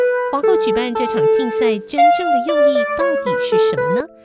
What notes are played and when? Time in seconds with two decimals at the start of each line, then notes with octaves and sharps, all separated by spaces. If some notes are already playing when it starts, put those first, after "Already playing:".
Already playing: B4
0.43 A4
0.95 A4
1.98 F5
2.49 D5
2.75 D5
3.00 C#5
3.26 B4
3.52 A4
3.77 B4